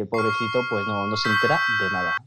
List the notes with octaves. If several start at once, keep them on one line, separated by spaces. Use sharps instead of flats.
C#6 F6 C7
C#6 E6 G6 B6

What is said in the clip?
el pobrecito pues no, no se entera de nada.